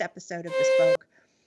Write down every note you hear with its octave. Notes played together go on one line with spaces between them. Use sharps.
C5